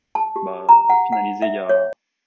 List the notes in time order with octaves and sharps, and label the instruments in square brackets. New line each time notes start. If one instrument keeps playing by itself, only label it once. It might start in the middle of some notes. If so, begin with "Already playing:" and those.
[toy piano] A5
G4
A#5
F#5
F#5
E5
C#5